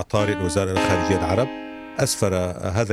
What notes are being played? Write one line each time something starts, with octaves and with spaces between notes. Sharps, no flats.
D4
C4 D#4 G#4 G#5 A5